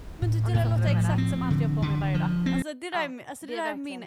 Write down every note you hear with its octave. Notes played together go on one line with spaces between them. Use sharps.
A2
A2
F3
C4
D3
D3
F3
C4